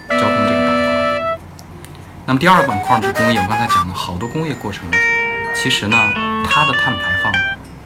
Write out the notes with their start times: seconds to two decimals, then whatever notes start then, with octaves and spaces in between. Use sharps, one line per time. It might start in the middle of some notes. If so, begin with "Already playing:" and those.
0.10 B3 D5 E5
2.56 C#5
2.69 F#5
2.85 G5
3.02 G4
3.15 D#5
3.36 G#5
3.51 G#5
3.69 D6
4.93 A#4
5.92 B4
6.16 A3
6.51 C#5
6.73 D5
7.34 G5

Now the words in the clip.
交通这个板块。那么第二个板块呢是工业。我刚才讲了好多工业过程，其实呢它的碳排放